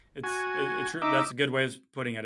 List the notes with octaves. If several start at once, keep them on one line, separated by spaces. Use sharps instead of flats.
F#4 G#5
D#4 E5 D6